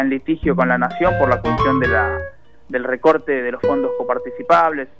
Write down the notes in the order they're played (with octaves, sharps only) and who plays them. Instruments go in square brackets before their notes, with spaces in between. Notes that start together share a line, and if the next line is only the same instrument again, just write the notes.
[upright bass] F3
[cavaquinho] F5
[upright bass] D1 G#2 [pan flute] C5
[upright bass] B2 [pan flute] A#3 [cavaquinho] D#4 G5 C#6
[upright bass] A2 D3 [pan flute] A4 [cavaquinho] C6 C#6
[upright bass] E2 [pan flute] G4 [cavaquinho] C#5
[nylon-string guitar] B4